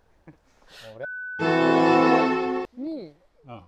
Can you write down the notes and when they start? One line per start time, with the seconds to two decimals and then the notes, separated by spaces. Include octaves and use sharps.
1.41 E3 C4 F#4 A4